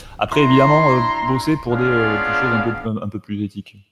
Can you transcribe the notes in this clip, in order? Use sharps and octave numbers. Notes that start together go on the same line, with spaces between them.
D4 E4 A#5 C6
G#3 B3 C#4 D4 F4 F5